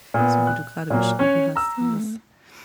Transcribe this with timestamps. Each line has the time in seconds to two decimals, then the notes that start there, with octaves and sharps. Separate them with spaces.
0.14 A#2 B3
0.47 F#6
0.90 A#2 F#3 A#3
1.19 C#4 C#5
1.55 A#5 E6